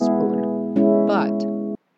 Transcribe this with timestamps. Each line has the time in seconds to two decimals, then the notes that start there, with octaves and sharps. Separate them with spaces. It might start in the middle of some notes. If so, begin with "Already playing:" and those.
Already playing: G#3 B3 E4 G#4
0.76 G#3 C#4 E4